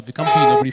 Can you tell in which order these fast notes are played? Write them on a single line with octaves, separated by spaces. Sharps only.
E5 A#4 G#4